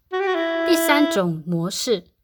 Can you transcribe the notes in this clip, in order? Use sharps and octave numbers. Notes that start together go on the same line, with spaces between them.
F#4
G4
F#4
E4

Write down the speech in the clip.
第三种模式，